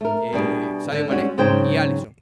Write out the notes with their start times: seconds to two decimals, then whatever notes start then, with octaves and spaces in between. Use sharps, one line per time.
0.01 A3 A#4
0.33 B2 G3 D4 G#4
0.92 D3
1.08 G3 G#3 C#4 F#4
1.38 G#2 C#3 F#3 C5 G5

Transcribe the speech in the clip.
eh, Sadio Mané y Allison.